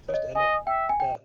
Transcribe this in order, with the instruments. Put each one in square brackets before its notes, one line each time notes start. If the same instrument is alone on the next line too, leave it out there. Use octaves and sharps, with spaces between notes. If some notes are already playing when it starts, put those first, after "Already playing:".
[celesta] C#5
D#5
[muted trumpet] D#5 [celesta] G#5
[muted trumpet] E5 [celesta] G5
[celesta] G#5
G5